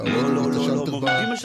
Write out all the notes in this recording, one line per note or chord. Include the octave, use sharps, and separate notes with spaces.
E2
F#5